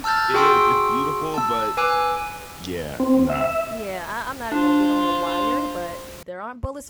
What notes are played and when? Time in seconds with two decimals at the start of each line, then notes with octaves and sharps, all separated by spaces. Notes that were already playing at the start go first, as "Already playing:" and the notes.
0.04 A5 E6 F6 G6 A6
0.34 F#4 G#4 G5 C6 D#6 E6
1.34 A5 E6
1.77 B4 G#5 D6 E6 F#6
3.00 C4
3.30 E5
4.52 D4 F4 C5